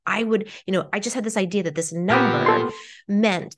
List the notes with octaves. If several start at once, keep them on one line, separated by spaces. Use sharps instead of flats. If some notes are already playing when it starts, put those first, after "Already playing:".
A#2 B3 G4 A#4
A4 C6